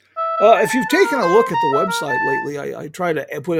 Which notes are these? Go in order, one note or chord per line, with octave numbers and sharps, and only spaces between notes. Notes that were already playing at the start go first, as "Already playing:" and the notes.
E5
E5
A5
A5
B4
A#4
C5
A#5
E5
A#4
A5